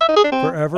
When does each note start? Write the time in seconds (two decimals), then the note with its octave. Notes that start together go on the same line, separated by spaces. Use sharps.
0.01 E5
0.09 D#4
0.16 G#4
0.24 D4
0.32 C4